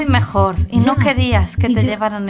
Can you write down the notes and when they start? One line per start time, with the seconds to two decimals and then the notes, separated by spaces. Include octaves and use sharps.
0.08 F#2
0.17 G#2
0.38 F#2
0.58 E2
0.77 G#2
0.97 G#2
1.17 F#2
1.32 F#2
1.38 E2
1.58 F#2
1.77 G#2